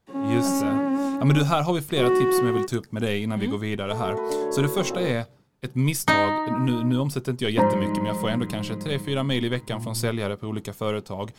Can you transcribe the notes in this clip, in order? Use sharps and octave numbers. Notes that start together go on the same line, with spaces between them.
C#4
F#4
A3
F#4
B4
D3
C#5
E4
C4
A#2
D#4
G#2 F3 G3 D#4 C5 A#5
A#2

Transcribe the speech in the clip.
Just Alltså, det. Ja, men du, här har vi flera tips som jag vill ta upp med dig innan vi Mm. går vidare här. Så det första är ett misstag. Nu, nu omsätter inte jag jättemycket, men jag får ändå kanske tre, fyra mejl i veckan från säljare på olika företag.